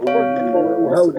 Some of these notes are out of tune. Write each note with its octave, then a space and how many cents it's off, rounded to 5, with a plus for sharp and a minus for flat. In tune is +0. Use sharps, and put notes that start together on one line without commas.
C#5 +20 F5 +0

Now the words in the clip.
وال... وهودي